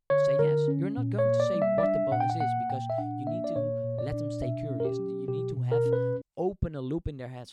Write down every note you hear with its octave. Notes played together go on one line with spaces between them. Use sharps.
D3 C#5
D3 A#4
C#4
A#2
C#5
A#3
D5
G3
E5
D5
D4 E5
A#2 F#5
G5
F#5
A#3 F#5
A#2 G5
E5
D4 F#5
A#3 E5
D5
A#2 C#5
A#2
D5
D4
B2 E5
C#4
A#4
G4
F#3
B2 G4
B2
A#4
C#4
B4